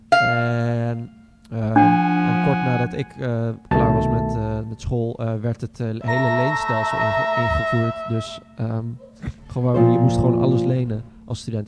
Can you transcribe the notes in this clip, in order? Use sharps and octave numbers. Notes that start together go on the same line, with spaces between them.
F5
F3 D4 F#5 G#5
C2 B2 D#3 A3 A5
A3 E5 A#5 A#6
A#2 F3 C5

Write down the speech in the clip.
En, ehm, en kort nadat ik eh, klaar was met, eh, met school, eh, werd het hele leenstelsel inge- ingevoerd. Dus ehm, gewoon, je moest gewoon alles lenen als student.